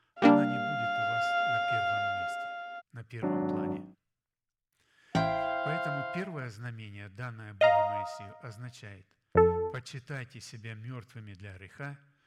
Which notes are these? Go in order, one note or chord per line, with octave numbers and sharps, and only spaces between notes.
G3 A#3 D4 F5
G#1 F#3 D4
A1 E4 C5 F5 G5
D#5 F5 A#5
F2 A4